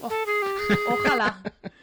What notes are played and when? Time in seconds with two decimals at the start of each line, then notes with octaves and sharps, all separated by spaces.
0.10 A4
0.26 G#4
0.42 G4
0.59 G#4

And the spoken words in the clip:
Oh, ojalà.